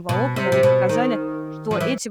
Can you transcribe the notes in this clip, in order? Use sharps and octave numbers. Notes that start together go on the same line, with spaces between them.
B2
C3
C3
B2
D#3
F3
E3